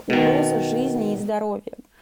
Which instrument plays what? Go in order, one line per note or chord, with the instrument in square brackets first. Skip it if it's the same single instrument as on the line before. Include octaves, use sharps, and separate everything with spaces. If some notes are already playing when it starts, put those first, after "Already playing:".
[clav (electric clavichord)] B2 D#3